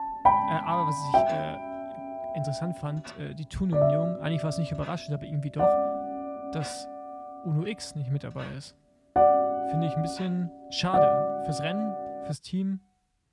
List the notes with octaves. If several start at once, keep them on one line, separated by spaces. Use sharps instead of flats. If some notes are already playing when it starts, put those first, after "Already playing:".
Already playing: A5
G5 B5
E5 G5
D5
E5
D5 F#5
D5 F#5
D5 F#5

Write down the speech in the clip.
Äh, aber was ich äh, interessant fand, äh, die Tournominierung, eigentlich war es nicht überraschend, aber irgendwie doch, dass Uno X nicht mit dabei ist. Finde ich ein bisschen schade. Fürs Rennen, fürs Team,